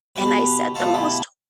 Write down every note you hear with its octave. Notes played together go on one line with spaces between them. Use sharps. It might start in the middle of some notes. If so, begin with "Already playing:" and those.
B2 B3 G4 B4
B2 A3 F4 A4
E4 G4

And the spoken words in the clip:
and I said the most